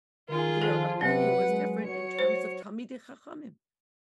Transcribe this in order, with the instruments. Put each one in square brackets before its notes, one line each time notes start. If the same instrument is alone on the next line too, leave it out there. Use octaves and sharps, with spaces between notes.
[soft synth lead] D#3 [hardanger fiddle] F4 G#4 [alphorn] A#4
[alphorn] F3 [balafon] A4
[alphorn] C3 [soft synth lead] F#3 [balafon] C4 [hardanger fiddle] B4 F#5
[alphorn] G#3
[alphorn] F#3 [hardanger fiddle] C#5 [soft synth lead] C#7
[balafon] C5